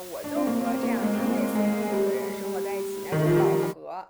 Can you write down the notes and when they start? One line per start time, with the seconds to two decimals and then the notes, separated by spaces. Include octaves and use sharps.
0.24 D4
0.35 C4
0.47 A#3
0.65 C4
0.83 A#3
1.01 G#3
1.14 C4
1.20 A#3
1.55 G#3
1.92 G3
3.12 D#3
3.25 F3
3.37 G3